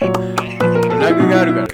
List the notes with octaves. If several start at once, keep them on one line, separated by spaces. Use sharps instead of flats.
A#2 F#3 C#5
A#2 F3 B4
A#4
A4
G#4
E4
B2 F#3 D#4
E4
E4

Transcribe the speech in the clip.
ラグがあるから。